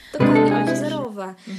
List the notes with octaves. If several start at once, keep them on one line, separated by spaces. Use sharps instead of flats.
C3 G#3 D4 B4
A4
G#4
E4